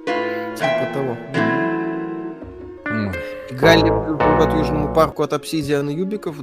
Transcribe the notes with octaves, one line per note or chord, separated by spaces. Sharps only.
A2 F4 B4
E2 A#2 A3 E5 G5
E3 F#3 A3 C4 E4
D4
C5
A1 G#2
B1 A#2 F#4 A4